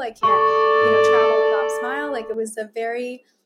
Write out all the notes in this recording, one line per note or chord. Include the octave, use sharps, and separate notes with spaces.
A4 D5 C#6